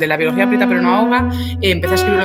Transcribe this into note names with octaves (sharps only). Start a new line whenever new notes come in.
B3
F2
F#4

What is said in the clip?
de la biología aprieta pero no ahoga, eh, empecé a escribirlo